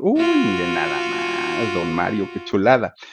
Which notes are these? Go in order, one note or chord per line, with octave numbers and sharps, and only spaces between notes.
F4 F#4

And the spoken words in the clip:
Uy, miren nada más, don Mario, qué chulada.